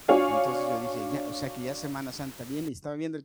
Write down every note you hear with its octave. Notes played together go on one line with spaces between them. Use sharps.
D4 F#4 C#5 F5 G#5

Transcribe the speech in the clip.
Entonces yo dije, ya, o sea que ya Semana Santa viene, y estaba viendo el